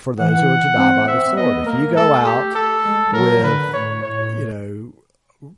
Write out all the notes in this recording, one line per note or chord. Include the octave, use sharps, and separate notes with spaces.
E3 F#5
C4
C4 E5
B3 D#5
A#3 A#4
A3 A4
G4
A4
G#3
F#3 A#4
D3 B4
A2 C#5
A2 C#5